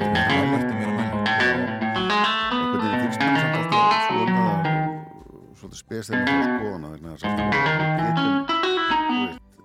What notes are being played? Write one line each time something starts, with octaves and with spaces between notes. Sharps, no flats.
G#2
A2
C#3
C#3
B2
A2
G#2
A2
G#2
A2
B2
B2
A2
A2
F#3
G#3
A3
B3
A3
B2
A2
C#3
D#3
E3
G#3
A3
F#3
F#3
E3
D#3
B2
C#3
B2
G#2
G#2
C#3
D#3
D#3
E3
C#4
E4
F#4
E4
D#4
B3